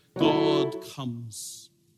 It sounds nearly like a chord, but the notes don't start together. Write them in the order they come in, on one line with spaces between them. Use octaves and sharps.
F#3 E4 A4